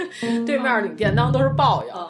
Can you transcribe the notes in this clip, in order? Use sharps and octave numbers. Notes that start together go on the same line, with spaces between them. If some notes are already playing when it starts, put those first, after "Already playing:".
A#3
C#2 A2 D3 E3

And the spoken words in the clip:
对面领便当都是报应。